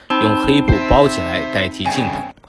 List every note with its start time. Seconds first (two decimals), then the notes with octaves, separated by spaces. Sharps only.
0.10 C4 D#4 A5 B5
0.69 C5 E5
1.86 G2 C#3 G5 G#5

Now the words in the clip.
用黑布包起来代替镜筒。